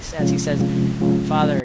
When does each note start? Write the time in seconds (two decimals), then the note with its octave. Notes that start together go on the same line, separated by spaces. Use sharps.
0.19 C3 F3 G#3 C#4 F4
0.60 C3 F3 G#3 C#4 F4
1.01 C3 F3 G#3 C#4 F4
1.42 C3 F3 G#3 C#4 F4